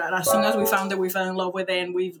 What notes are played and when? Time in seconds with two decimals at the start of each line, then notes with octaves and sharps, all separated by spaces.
0.27 C#5 E5 G5
0.61 A4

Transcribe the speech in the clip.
And as soon as we found it, we fell in love with it, and we've